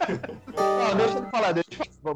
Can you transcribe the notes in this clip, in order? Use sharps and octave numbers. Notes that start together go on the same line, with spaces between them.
G3 D#4 A4 D5 D#5
G4